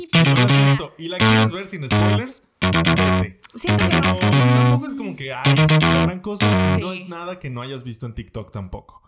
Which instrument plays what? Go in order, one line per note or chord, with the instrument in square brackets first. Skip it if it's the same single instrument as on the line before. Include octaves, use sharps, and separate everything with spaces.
[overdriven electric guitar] E3
C#3
B2
C#3
A2
G#2
F#2
E2
E2
F#2
G#2
F#2
E2
F#2
G#2
C#3
B2
C#3
D#3
D#3
E2
G#2
F#2